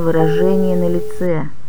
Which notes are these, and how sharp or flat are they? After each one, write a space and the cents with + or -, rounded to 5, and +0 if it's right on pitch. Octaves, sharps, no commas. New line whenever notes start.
A4 -45 G5 +0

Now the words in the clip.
выражение на лице—